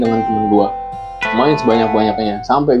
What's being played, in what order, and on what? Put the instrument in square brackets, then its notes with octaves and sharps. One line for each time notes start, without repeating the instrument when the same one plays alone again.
[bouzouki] C4
[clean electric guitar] A3 B4
[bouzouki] F5 G#5 [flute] F#5